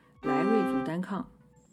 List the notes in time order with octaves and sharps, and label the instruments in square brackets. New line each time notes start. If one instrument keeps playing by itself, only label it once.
[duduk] C4 [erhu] G4